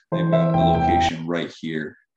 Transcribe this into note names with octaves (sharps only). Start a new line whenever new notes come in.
E3 C5
E3 E5
E2 G5
E2 G5